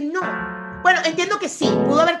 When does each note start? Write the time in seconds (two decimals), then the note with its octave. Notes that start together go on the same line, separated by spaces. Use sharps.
0.22 F3 F#3 A3
1.62 F#2 B2 E3 G#3 A3